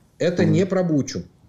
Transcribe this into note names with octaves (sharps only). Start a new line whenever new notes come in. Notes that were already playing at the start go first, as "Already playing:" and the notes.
G#2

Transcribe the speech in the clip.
это не про Бучу